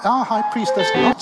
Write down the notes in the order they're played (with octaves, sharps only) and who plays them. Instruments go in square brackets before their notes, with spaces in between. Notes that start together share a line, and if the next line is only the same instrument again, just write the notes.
[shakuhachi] G#5
C5
[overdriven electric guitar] A4
[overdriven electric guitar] B3 [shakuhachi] G4